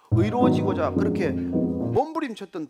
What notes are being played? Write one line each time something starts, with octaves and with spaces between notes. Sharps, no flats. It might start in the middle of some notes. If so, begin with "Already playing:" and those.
G#2
D#3 F#3 B3 D4
F#2
F3 G#3 D4
F2
F3 G#3 B3 D#4
A#2